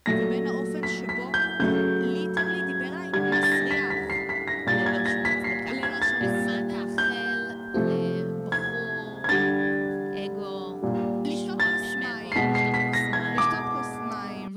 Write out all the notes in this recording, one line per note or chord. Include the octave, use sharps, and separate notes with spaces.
A#2 F#3 A3 A#6
B6
B6
G6
C#3 F#3 A3 G6
G#6
D3 G3 G#6
A6
A6
A#6
B6
B6
C7
B6
A#6
A#2 G3 A6
G#6
A#6
B6
C7
G#6
A6
A#2 G3
G6
C3 F3 A3
G#6
G#6
D3 G3 A6
A#2 G3
A6
C7
B2 G#3 B6
C7
B6
A#6
G#6
D6